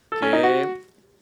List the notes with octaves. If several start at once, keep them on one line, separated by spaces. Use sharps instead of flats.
A4
C#4
D#4
F#4